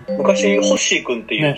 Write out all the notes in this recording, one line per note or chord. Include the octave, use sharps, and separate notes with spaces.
G3 C5
D4
C5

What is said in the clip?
昔、ホッシー君っていうね。